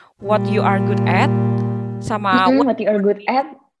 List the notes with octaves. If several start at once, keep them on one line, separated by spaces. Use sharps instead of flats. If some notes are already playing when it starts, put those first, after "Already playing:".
A#2 G3